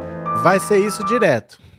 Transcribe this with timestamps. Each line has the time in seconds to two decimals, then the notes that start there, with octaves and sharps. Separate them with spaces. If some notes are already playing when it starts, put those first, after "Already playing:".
Already playing: F2 E3 A3 C4
0.26 D6
0.86 E6
1.02 D6